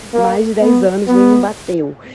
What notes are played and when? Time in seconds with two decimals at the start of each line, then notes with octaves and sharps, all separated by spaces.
0.14 A#3
0.61 B3
1.08 B3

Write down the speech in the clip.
mais de 10 anos, nenhum bateu.